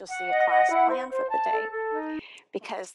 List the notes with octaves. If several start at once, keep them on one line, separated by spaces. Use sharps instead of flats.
F#5
D#5
F#5
E4
C5
C5
A5
A4
A4
D#4